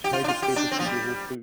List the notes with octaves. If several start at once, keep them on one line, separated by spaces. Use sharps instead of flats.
G4
F4
D4
F4
G4
D4
C4
F3
G3